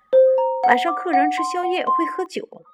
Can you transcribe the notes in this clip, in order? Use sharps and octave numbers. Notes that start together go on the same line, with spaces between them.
C5
A#5
F#5
D6
F#5
C6
F#5
C6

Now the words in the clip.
晚上客人吃宵夜会喝酒，